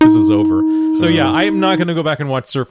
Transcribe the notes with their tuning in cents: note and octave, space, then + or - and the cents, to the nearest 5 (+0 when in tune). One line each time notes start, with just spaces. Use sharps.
D#4 +25